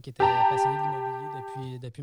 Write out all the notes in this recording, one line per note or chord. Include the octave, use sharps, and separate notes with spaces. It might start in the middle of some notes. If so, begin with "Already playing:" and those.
G4 G5 A5 A#5